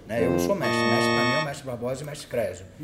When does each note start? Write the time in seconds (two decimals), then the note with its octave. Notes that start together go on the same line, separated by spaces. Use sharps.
0.18 F2 C5
0.63 A#2 D#5 A5 C#6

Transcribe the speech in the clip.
Né? Eu não sou mestre. Mestre para mim é o mestre Barbosa e o mestre Crésio.